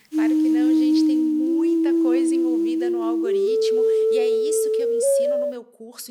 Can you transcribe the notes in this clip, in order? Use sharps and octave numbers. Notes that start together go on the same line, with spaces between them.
D#4
E4
F4
E4
G4
A4
A#4
C#5
D5